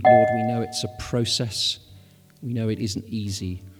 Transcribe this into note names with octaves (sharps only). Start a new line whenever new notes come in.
D#5 F#5